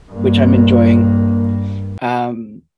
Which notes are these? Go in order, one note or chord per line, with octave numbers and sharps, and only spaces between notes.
G2 A#3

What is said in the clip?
which i'm enjoying. Um